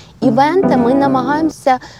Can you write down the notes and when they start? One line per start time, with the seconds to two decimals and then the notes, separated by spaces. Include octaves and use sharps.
0.22 C#3
0.62 E3 G3 B3 E4
1.02 C#3